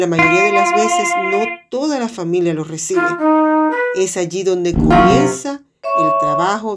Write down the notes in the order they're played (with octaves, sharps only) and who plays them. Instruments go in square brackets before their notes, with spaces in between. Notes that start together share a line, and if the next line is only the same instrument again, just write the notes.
[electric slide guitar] F4
[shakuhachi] F4
D#4
B4
[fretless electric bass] D#1 A#1 D#2
[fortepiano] F#2 F4
[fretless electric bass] C3
[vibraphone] C#5 E5 C#6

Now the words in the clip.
la mayoría de las veces no toda la familia lo recibe. Es allí donde comienza el trabajo